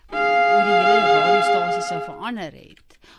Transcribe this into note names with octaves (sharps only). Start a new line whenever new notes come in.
G#4 F5